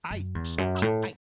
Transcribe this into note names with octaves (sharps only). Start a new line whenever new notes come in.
F#2
E2
F#2
A2